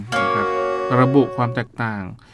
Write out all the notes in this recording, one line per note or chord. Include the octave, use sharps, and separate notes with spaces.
A#3 C#4 F#4 C#5